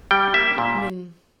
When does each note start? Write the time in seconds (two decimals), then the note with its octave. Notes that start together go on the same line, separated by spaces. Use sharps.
0.11 G3 G5
0.34 A#3 E5
0.58 A#2